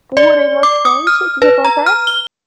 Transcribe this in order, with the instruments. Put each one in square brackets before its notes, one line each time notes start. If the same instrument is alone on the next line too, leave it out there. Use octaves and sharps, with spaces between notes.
[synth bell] D5
D6
D#6
F6
B4
A#5
F6
G7